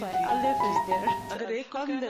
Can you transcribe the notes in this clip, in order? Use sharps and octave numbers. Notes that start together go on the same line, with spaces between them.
F#5
G#5
G#5
B5
A#5
A#5
A#5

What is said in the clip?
الف از دیئر اگر ایک